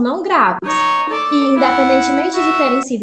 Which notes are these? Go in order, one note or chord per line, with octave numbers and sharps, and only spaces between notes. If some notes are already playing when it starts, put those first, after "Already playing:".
D#4 C#5
A4 D5
E4 F#5
F#4 E5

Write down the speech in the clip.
não graves. E, independentemente de terem sido